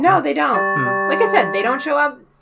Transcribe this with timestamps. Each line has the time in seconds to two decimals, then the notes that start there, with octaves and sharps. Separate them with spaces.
0.54 G3 C#6 A6
0.86 G3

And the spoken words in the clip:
No, they don't. Hmm. Like I said, they don't show up.